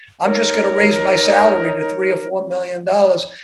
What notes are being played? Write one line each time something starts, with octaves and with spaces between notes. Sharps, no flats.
D#4 A#4 C#5